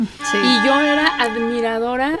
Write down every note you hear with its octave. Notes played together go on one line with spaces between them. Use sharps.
D4 G#5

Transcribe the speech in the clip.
Sí. Y yo era admiradora.